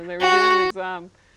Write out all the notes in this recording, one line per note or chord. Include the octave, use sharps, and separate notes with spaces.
F#4